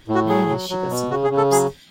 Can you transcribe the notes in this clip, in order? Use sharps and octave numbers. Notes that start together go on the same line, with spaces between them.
A2
F#4
F#3 G#4
F#3
F#3
B2
C#3 F#4
G#4
C#3
A4
F#3 G#4